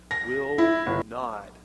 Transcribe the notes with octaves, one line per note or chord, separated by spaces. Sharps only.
A#6
E4
G1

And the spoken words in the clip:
will not